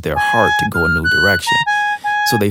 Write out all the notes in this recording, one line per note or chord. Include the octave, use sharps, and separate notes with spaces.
G#5
F6
F#6
A#5
G#5
G#5